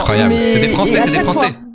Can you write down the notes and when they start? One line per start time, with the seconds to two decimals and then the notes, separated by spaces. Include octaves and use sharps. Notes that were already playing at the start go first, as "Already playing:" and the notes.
Already playing: C#4
0.09 G#4
0.40 B4
0.69 D3
0.79 C#3
0.89 D3
0.99 A3 C#5
1.14 G#3